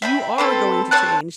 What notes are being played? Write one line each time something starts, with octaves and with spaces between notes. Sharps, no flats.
E5 G5 B5
C4 A4 B4
C4 C#5 A5 F#6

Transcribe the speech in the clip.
you are going to change.